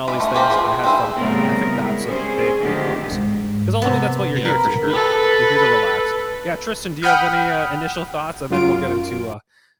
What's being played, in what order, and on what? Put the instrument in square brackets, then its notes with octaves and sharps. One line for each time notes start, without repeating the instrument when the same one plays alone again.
[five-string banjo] E3 G#3 D5 B5
A3 G#4
A#3 C4 G4 G#4
F3 G#4 B4
C4 C#4 D#4 E4 G#4
[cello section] C#3 G3 A3 B3 C4 A#4
G#3 E4
G3 C4 C#4 G#4 C5
D3 D#3 F3 A3 C4 G4
[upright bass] G#2
[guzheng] C3 B3
A#4 B5
[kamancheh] A4 B4
[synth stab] F#5 G5 B5 D#6 F6 G6
F#2 F4 D7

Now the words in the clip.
all these things, I had fun playing it. I think that's a big big bonus because ultimately that's what you're Yeah, here for to. sure. You- You're here to relax. Yeah, Tristan, do you have any uh, initial thoughts, and then we'll get into uh,